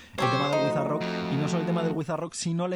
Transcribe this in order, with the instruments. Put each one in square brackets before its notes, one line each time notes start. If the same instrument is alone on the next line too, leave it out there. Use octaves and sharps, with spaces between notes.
[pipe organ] B2 F#3 [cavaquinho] G4 A4 C#5 [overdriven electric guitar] C5
[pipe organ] F3 A3 F#4 [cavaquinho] D#4
[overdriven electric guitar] F2